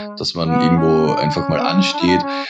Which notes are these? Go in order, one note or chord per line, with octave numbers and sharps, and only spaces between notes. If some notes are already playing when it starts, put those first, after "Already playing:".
Already playing: G#3
B3
C#4
D4
C#4
B3
C#4
D4
E4
D4
C#4